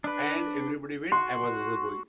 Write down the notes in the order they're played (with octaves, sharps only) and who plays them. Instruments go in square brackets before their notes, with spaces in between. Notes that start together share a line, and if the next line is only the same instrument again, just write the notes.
[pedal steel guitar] D4 B4
[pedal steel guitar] F#4 [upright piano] C6